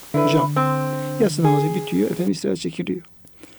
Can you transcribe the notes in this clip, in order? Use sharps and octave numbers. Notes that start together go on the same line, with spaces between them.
D3 E4 B4
C4
G#4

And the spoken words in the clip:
Hocam yatsı namazı bitiyor efendim istirahat çekiliyor.